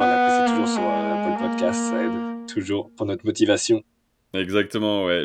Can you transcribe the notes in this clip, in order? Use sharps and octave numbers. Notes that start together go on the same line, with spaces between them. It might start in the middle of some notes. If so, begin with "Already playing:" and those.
Already playing: B3
A#3
G#3
A#3